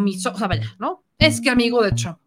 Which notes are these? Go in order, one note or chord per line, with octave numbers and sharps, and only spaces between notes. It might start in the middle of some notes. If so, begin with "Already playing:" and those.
Already playing: F#3
A2
A2 A#3
B3
A#2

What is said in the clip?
miso, o sea, vaya, ¿no? Es que amigo de Trump.